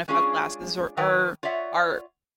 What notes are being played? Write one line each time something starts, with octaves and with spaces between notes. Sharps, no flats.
G#3 C#4 D4 F4 G#4
A2 D#3 A#4 B4 G5
F4 C#5 D5 E5 F#5